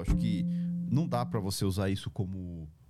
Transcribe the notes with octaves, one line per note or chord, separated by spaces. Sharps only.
F3 D4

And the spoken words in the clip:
Acho que não dá para você usar isso como